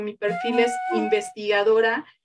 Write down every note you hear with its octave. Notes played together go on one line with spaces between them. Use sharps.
F3 F5
F#5
B3
F#5
F4
D#4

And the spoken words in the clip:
Mi perfil es investigadora